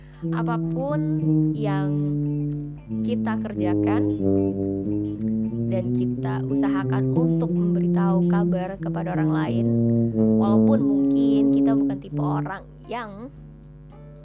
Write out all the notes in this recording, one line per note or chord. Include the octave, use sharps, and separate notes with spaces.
E3
D#3
D#3
D3
A2
G#2
G2
G2
G#2
A2
A#2
B2
C3
C#3
C3
E3
F3
E3
D#3
A#2
A2
A2
C#3
D3